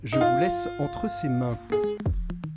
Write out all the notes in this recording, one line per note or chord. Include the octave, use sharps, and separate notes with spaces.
D#4
F4
G#4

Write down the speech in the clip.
Je vous laisse entre ses mains.